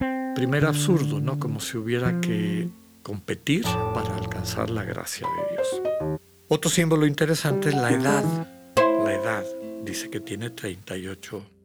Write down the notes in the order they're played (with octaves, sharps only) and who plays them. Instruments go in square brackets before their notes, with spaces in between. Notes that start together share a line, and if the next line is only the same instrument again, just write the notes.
[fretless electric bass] C4
D3
F3
[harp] F1 A2 A5 D6 E7
[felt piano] B5
D5
C5
F#4
D#5
D#2
[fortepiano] G3
F#5
C3
G#3
E3
[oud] E4 C5